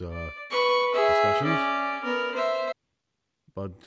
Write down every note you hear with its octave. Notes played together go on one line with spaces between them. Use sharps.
D5
B4 C#6
G#4 E5
C#4 D5
B3 A#4
C5 E5